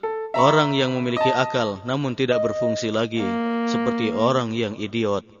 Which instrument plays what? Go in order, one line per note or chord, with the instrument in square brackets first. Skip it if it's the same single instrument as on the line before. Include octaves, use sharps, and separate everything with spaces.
[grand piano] A4
E5 A#5 B5 C#6
D#5 A5
[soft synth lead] D#5
[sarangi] A#3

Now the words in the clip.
orang yang memiliki akal namun tidak berfungsi lagi, seperti orang yang idiot